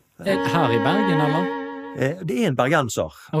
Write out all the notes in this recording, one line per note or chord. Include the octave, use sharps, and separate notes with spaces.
C#4 A#4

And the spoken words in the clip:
Er- Her i Bergen, eller? Eh, Det er en bergenser, okay.